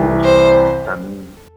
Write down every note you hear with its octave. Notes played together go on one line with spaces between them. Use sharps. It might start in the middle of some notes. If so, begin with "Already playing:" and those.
Already playing: C2 C3 E3
C5